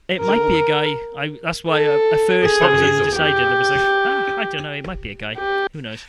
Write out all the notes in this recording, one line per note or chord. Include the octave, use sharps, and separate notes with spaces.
A#4
A4
G#4
G4
G4